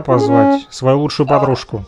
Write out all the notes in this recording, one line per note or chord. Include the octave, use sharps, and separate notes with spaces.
F4
C#4
G#4
C#4